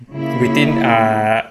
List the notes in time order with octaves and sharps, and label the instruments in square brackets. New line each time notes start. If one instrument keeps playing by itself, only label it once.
[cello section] C#3 A#3 E4